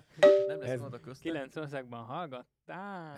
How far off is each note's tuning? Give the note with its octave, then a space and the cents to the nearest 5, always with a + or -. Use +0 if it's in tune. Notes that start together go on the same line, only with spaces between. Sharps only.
G4 +0 D5 +5